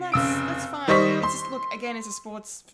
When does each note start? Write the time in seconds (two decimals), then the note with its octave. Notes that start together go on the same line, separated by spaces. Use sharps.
0.12 F1 C#3 E6 D7
0.88 D#3 G3 C5 D#5 C#6 B6
1.24 C6